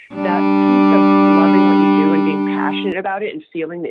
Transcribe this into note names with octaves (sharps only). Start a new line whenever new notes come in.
G3 D4